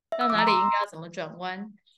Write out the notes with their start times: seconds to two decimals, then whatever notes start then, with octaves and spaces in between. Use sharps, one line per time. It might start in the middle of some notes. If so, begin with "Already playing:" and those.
0.12 E5
0.21 E6
0.30 D6
0.39 A#5
0.47 C6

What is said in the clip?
到哪里应该要怎么转弯，